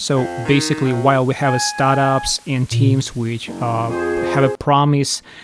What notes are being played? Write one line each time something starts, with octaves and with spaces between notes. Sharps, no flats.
F2
D#3
C3 F#4
G#5
A#2
F#1
F2 G#4 C5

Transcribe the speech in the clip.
So basically, while we have startups and teams which uh, have a promise